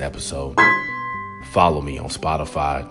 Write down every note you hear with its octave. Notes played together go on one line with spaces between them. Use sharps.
C6 G#6 B6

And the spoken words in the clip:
episode. Follow me on Spotify,